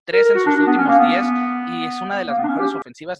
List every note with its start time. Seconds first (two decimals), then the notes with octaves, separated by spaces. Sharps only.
0.13 A#4
0.25 A#4
0.35 F#4
0.46 D4
0.57 D4
0.67 B3
0.78 C#4
0.88 A#3
0.99 B3
2.28 A#3
2.38 B3
2.43 D4
2.48 C#4
2.59 G4